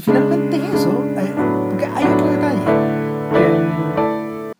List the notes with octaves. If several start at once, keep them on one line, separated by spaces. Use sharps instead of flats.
C#3 G#3 D4
C#3 G#3 D4
A2 F#3 B3 D4
A2 F#3 B3 D4
D3 A3 E4 B4 D5
D3 A3 E4 B4 D5
A3 E4 A4 D5